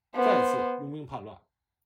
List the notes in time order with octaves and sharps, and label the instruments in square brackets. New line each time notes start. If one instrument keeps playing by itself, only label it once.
[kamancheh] B3 C5